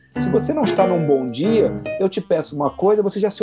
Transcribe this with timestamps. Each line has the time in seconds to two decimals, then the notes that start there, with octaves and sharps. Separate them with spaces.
0.16 D#2 D3 B3
0.63 E3 A3 A#3 E4 F4 G#4
0.78 A#3 F#4 D5
1.44 C2 D#3 G#3
1.86 D#5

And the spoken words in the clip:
Se você não está num bom dia, eu te peço uma coisa, você já se